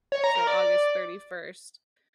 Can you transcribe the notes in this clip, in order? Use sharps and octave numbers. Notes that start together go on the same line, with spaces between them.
C#5
A#5
A#4
D5